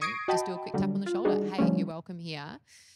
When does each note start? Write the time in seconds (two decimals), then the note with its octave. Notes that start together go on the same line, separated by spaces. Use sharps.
0.01 C#6 D#6 G#6 A#6 C7 D7
0.28 F#4 D#5 G5 A5 B5
0.74 D3 F#3 G3
1.06 F4
1.25 G3 D4 D#4 F#4 G#4
1.58 D3 F3 G3 A3 C#4